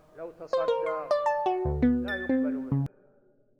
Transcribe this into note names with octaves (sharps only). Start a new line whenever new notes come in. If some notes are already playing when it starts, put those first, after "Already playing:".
C5
A#4
C6
D5
A5
F#4
D2
B3
A6
C4
C#3